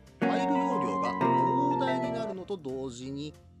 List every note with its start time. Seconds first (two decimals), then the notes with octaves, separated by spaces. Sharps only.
0.22 F#3 A#3 C#4 F#4
0.39 A#5
0.55 B5
0.71 C6
0.88 C6
1.05 B5
1.21 C3 F3 A#3 A#5
1.34 B5
1.46 A#5
1.71 A5
1.87 E5
2.04 D5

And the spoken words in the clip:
ファイル容量が膨大になるのと同時に